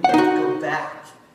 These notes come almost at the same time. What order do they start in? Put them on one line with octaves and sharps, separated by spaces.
F#5 C5 D#4 F#4